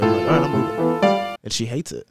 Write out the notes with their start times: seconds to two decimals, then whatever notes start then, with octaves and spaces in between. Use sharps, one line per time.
0.02 A2 F4 A4
0.27 E3 B3
0.53 A2
0.77 E3 B3
1.02 G3 D5 F5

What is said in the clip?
I'm like, all right, I'm leaving, and she hates it.